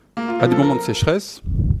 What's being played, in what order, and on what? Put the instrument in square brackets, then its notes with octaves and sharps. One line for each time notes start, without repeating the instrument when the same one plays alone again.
[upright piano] A#3
F4
F3
A4
A#4